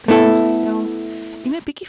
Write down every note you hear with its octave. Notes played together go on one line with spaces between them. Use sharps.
A3 B3 E4 A4